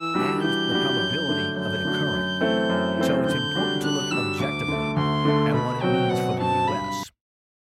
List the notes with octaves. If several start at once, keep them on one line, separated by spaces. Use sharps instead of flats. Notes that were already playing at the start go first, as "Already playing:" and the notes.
Already playing: E3 E6
G3 D4 F#4
E3 G6
G3 D4 F#4
F#2
D3 A3 D4 F#4
F#2 G6
D3 A3 D4 F#4
F#2
E3 A3 C4
F#2
E3 A3 C4
D3 G6
G3 D4 F#4
D3 F#6
G3 D4 F#4 E6
D2 D6
D3 A3
D2 C6
D3 A3
B2 B5
F#3 C4 F#4 G5
B2 F#5
F#3 C4 F#4 A5
G2 B5